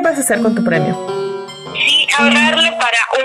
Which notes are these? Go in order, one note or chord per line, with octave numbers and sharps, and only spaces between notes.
F5
A#3
F#3
B5
G3
C6
F2
A#5
A#3
B5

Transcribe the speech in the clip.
vas a hacer con tu premio? Sí, ahorrarlo para